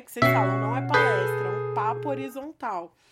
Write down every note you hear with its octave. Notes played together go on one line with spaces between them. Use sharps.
B2 C#4 F#4 E5 C7
G#4 A4 B4 D#6 G6 C7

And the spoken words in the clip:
Que vocês falam, não é palestra, é um papo horizontal.